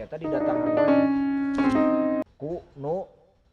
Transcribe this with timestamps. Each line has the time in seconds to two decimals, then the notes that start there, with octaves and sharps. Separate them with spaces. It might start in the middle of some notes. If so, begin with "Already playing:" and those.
0.24 D#4
0.34 D4
0.40 D#4
0.44 D4
0.55 D#4
0.66 D#4
0.77 D4
0.88 C#4
1.58 C#4
1.64 C4
1.75 D#4